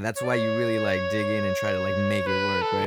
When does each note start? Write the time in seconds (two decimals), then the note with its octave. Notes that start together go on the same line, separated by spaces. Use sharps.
0.16 C#5
0.24 D5
0.31 C#5
2.27 B4
2.62 A4